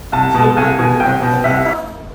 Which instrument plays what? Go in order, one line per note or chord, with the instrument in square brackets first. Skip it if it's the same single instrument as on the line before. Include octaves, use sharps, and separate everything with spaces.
[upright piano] C2 A5
B2
C2 G#5
B2
C2 G5
B2
C2 E5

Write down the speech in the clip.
sudah mulai gregetan. Oh ternyata